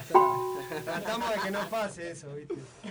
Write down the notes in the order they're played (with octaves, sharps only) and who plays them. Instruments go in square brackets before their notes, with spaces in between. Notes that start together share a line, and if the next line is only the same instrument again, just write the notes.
[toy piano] F#4 G5 B5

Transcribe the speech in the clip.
está. tratamos de que no pase eso, ¿viste?